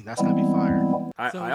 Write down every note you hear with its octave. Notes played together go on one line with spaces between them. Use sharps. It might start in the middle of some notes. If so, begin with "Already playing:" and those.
E3 G3 G#3 B3 C4 E4